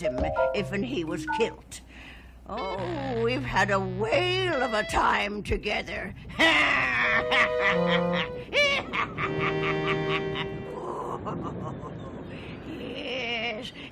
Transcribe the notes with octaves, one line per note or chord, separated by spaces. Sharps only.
D#5
C#5 D#5 F5 G5
C5 E5 F5 A#5 B5 F6
C3
D#4
A5 A#5 F#6
A4
B1
B2
B2
E5
B4 D#5
F3
D#3 G4